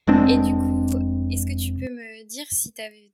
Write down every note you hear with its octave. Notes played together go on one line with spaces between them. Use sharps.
F1 G#3 C4 D4